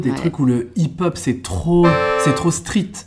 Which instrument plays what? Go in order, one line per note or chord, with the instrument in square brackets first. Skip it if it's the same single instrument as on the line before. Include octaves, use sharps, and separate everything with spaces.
[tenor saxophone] C4 [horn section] A4 D5